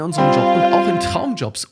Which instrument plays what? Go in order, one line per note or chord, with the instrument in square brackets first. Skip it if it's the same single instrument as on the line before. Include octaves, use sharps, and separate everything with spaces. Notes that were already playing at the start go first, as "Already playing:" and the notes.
[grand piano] G3 C4 [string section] F4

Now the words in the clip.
unserem Job und auch in Traumjobs